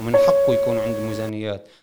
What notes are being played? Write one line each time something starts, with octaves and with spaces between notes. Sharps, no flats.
C#5